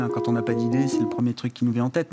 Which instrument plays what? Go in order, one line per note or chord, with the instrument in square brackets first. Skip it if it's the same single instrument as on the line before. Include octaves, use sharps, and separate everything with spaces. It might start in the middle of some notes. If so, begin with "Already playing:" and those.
Already playing: [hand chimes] G#4
F4
[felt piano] A#3 [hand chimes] F4
[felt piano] C4
[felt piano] D#4 [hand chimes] F4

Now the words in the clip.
Hein, quand on n'a pas d'idée, c'est le premier truc qui nous vient en tête.